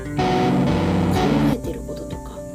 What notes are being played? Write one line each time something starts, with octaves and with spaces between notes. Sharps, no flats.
C#3 F#3 B3 D4 F#4
F#2 E3 B3 D4
D3 A3 C#4 F#4